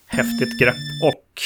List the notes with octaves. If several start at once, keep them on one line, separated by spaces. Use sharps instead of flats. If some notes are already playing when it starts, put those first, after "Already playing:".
A#3 A6
D3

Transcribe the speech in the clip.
Häftigt grepp. Och